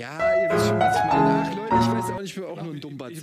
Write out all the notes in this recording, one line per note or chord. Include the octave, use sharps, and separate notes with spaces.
E5
A2 F3 G#3
F#5
G#5
C#3 E3 G#3 A5
A#2 F#3 A#5